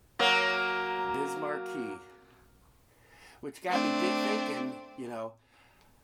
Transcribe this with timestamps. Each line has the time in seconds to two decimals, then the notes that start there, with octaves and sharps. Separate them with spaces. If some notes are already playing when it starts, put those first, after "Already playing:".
0.19 F#3 A#3
3.68 A3 C4 D4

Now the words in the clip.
Biz Markie. Which got me di- thinking, you know,